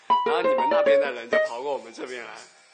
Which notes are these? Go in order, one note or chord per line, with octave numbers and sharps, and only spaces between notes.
B5
A#4
C5
A#5
D5
C#5
B4
D#5